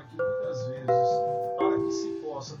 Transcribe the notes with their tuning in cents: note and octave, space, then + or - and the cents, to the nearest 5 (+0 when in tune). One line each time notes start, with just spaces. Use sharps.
C5 -35 D6 -15
G4 -40 B4 -10 F5 +0
E4 +15 G4 +0